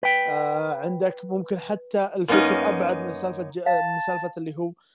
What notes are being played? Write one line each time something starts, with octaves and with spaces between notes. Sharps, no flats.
B4 G5
F#2 A#3 B3 C#4 D#4
F5 A5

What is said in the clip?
آه عندك ممكن حتى الفكر أبعد من سالفة ج... من سالفة اللي هو